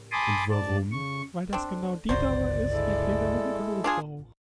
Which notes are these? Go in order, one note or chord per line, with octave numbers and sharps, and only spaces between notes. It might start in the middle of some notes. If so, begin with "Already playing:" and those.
G#5 A5 B5 C6 D6 D#6
G#2 D5 A5
C#3 C#6
C4 D4
G1 C#2 F#3 C5 D5
G#3 E4 A4
D4 F4 G#4 A5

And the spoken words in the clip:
Und warum? Weil das genau die Dauer ist, die Peter auf dem Klo braucht.